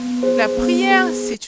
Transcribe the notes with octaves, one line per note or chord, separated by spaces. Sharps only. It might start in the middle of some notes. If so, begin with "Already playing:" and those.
Already playing: B3
G#4 C5
B3
G#4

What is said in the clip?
is la a prière, c'est